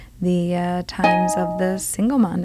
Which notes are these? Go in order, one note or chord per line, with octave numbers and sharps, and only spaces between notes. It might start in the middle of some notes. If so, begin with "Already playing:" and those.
D#4 D#5 G#5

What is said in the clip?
the uh, times of the single man.